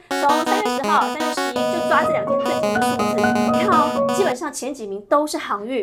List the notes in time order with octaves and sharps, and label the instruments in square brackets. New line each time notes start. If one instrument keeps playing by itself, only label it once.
[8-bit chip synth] C#4 F#4
B3 D#4
B3 D#4
B3
G#3
B3
B3 D#4
C#4 F#4
[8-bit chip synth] B3 [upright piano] D#5
[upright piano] D#5
D#5 D#6
C#5 C#6
[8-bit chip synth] B3
[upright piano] D#5
[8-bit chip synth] G#3
[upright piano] F#5 F#6
[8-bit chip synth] B3
[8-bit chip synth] G#3 [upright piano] D#5 D#6
[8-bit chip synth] G#3
[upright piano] F#5 F#6
[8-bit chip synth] G#3
[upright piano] D#5 D#6
[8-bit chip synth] B3
[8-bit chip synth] B3 [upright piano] D#5 D#6
[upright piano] C#5 C#6
[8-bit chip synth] B3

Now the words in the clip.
从三月十号、三月十一就抓这两天最近的数字，你看哦，基本上前几名都是航运。